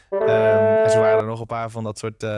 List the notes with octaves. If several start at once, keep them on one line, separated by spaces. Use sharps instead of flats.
G3
A3